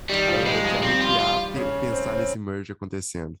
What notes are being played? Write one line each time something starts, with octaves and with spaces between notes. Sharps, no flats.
D#3 G3 D#4
F3 F4
G3 G#3 G4
F3 F4
G3 C4 G4
F4
F4
C#3 C#4
C4
C#4
C4